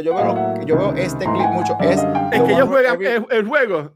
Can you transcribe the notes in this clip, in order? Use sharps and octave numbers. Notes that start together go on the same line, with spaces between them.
F#5
A2 F#3 A#3 D#5 F5
E5 F#5
C#2 C3 D#3
G#2 E3 A3 A#5 C6
G5
F#5 G#5
F#5 G#5
F#2 D3 G3 D5 E5
D#5 F5
F5 G5
F2 C3 F3 F#5 G#5